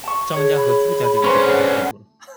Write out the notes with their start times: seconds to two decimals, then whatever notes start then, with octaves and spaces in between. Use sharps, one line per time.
0.04 A5 C#6
0.33 G#4 C#5
0.57 B5
1.24 D3 C#4 B4 C5 C#6
1.44 F#5